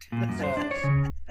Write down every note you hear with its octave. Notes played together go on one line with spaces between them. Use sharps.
A#2
F#2
C5
D4
C#5
C#3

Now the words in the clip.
Uh, yes.